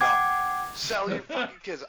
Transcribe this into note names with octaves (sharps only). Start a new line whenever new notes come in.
F#5 G5 D6 G#6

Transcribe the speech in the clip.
Not sell your fucking kids.